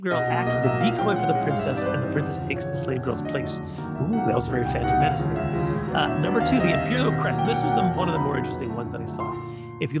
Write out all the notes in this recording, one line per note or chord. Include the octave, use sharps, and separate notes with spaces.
B2 D#5
F#3 A#3
B2 D#5
F#3 A#3 E5
A#2 F5
F3 G#3 C#4 G5
A#2 F#5
F3 G#3 C#4
G2 F5
E5
E3 G3 C4 D#4
D5
B4
G2 C5
E3 G3 C4 D#4
E2
C#3 F3
E2 C#5
C#3 F3
F2
D3 F#3 A3 D4
F2 D#5
D3 F#3 A3 D4
F#2
D#3 F#3 A#3
F#2 E5
D#3 F#3 A#3 F#5
C#2
B2 G3 B3 D#4
C#2 G5
B2 G3 B3 D#4 F#5
D#2 F5
C#3 F3 G#3
D#2 E5
C#3 F3 G#3
A2
F#3 B3 D4
A2 E5
F#3 B3 D4
D#2 F5
E5
D#3 G3 C4 D#5
E5
D#2
D#3 G3 C4
B2
F#3 A#3
G5
B2 F#5
G5
F#3 A#3 F#5
G5
F2
C#3 F#3 B3 D#4 A#5
F2 B5
C#3 F#3 B3 D#4
F#2
D3 F3 A3
F#2
D3 F3 A3
A#2 C6